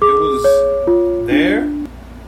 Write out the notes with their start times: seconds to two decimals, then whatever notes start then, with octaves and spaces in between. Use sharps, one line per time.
0.02 G#4 D6
0.44 C#5
0.87 F4
1.31 D4